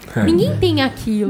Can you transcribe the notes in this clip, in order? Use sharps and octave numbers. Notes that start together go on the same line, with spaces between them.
G#3
A#3
F#3
D3
G#2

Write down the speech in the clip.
É. Ninguém tem aquilo.